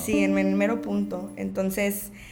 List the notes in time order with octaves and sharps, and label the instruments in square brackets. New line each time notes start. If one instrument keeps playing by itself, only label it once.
[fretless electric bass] D4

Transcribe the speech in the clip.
Sí, en el mero punto. Entonces,